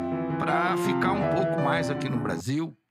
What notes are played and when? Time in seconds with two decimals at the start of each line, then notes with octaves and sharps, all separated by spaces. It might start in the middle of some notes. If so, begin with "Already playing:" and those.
Already playing: F2 E5
0.12 E3
0.30 E3
0.49 F3 F5
0.67 F3
0.84 C3
1.02 E2
1.15 D5
1.21 E3 E5
1.40 E3
1.58 C3 D5
1.76 F2
1.95 D3
2.14 E2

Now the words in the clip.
para ficar um pouco mais aqui no Brasil.